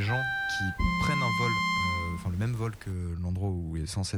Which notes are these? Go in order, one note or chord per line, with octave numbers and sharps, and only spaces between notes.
G5
F3 G#3 C6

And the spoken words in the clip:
gens qui prennent un vol, euh, enfin le même vol que l'endroit où est censé